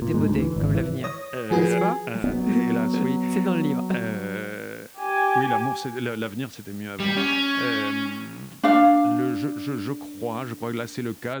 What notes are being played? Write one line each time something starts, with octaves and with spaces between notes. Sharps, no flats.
A#2
G#2
D2
E3
G#1
E3
C#5 D#6 A#6
F3 F#4 G#4 B4
F#3 B3
G4 G#5
G3
C#4
D4 F5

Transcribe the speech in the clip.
démodée, comme l'avenir, euh, n'est-ce pas? euh, Hélas, oui. C'est dans le livre. Oui, l'amour, l'avenir, c'était mieux avant. Le, je, je, crois, je crois que là c'est le cas